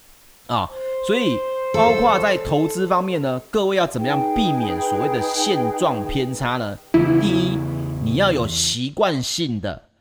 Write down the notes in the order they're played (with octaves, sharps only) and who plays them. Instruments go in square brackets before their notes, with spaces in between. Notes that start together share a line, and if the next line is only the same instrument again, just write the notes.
[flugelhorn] C5
[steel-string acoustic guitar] A4
[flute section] D#4 G#4 B4 G5
[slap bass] E2 C#3 E3 [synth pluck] E4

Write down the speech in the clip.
啊。所以包括在投资方面呢，各位要怎么样避免所谓的现状偏差呢？第一，你要有习惯性的。